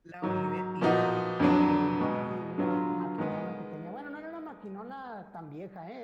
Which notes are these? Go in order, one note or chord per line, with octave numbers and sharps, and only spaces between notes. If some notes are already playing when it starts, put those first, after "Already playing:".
G#2 D#3 F#3
A#2 F3 B3 D#4 F#4
F2 D3 F#3 B3 D4
B2 G#3 B3
D3 F#3 B3 F4
D#3 G#3 B3